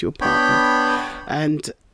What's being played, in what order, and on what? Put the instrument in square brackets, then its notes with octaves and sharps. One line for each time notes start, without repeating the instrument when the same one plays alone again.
[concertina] B3 D4 C#5 G5 B5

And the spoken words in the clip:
your partner. And